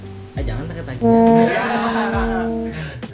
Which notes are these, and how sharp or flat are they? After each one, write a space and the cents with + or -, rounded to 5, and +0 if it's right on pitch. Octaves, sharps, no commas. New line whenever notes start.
A#3 -30
A#3 -40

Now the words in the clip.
Eh jangan pakai tagihan.